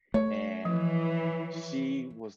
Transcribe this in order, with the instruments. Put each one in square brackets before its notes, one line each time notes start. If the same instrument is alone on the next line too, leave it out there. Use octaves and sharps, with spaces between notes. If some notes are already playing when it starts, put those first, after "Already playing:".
[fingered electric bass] A3 [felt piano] C#5
[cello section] E3 [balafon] F3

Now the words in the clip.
and she was